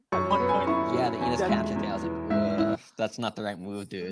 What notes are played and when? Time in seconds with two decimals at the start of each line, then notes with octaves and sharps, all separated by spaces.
0.12 F#2 C#6
0.30 B5
0.40 B3
0.49 G#5
0.67 E4 C#6
0.94 F#3
1.21 E2 G#5
1.49 G#3 E5
1.76 E2
2.03 E3
2.30 G#2 E5
2.58 E4